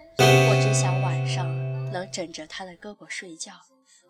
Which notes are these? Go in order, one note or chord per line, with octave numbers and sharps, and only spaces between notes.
C3 B3 C#4 G4